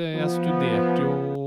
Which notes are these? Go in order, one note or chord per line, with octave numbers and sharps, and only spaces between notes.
F3 B3